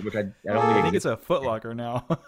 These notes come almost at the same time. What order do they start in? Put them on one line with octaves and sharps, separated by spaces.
A#3 G#4 A4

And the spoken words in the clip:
which I, I don't think I think exists. it's a Footlocker now.